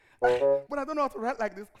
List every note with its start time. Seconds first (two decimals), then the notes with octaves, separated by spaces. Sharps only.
0.22 B2
0.40 C#3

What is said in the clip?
ah, but I don't know how to write like this.